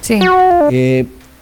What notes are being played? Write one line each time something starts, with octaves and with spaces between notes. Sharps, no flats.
F#4
F4
D4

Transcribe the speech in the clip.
Sí. Eh,